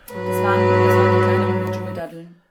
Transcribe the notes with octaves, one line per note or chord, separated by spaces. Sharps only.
G#2 F#3 B4